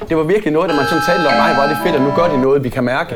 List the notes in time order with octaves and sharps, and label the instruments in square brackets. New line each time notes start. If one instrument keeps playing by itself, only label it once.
[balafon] A#4 [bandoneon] G#5 E6 G6
[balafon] A3 D5 F5
[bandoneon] G3 E4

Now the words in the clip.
Det var virkelig noget, der man sådan talte om, nej, hvor er det fedt, og nu gør de noget, vi kan mærke.